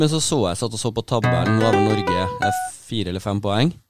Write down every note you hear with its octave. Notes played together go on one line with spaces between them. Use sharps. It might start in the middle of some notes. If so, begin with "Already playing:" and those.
B2
A2
B3
G4
G4
B4
F#5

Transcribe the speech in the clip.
Men så så jeg satt og så på tabellen, nå er vel Norge fire eller fem poeng.